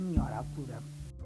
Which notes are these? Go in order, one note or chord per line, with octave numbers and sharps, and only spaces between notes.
D3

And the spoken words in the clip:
melhor altura.